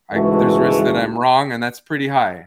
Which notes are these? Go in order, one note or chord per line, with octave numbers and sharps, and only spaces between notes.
C#2 G#2 E3 G#3 A3 F#4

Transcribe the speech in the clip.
I, there's risk mm-hmm. that I'm wrong, and that's pretty high.